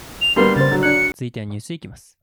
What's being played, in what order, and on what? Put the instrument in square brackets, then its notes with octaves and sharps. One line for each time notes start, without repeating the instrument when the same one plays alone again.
[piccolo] F7
[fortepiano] G3 A#3 B3 [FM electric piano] D4 [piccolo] C6
[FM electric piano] C#3 C5 [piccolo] A6
[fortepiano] D3 F#3
[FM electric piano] D4 F#6 [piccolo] C#7